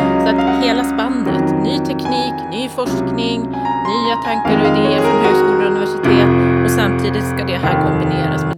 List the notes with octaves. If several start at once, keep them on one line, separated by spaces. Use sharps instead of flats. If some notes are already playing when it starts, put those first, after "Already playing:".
Already playing: C#2 C#3 F#3 D#5 F5
F5
F#5
F2 D#3 F#3
G#5
C#2 C3 F#3
G#5
A#5
C6
A#5
G#5
F2 D#3 G#3 F5
F5
C#5
G#4
A#4
F#4
F1 F2 C3 F3
F1 D#2 D#3